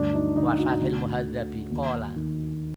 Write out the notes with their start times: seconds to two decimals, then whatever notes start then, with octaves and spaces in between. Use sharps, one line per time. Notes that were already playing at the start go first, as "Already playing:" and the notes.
Already playing: D2 G2 F#3 D4
0.14 D#4
0.36 D3 D#4
0.59 F#4
0.81 D2
1.26 D3
1.70 D#2
2.16 D#3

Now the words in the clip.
wa syarhil muhadzabi qala